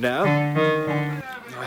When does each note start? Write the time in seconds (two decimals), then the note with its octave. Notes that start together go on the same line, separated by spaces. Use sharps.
0.24 D3
0.55 D#3
0.87 D3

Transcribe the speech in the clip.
now. I